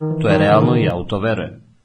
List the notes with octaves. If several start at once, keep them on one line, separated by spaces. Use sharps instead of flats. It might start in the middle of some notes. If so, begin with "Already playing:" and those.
Already playing: D#3
E3
D#3
C#3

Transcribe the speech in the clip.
to je realno i ja u to verujem.